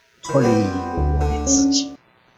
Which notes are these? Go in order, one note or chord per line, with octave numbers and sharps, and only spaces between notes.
D#3 B5
G3 B3 C4
D2
D3
C#4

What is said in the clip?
脱离我的自己。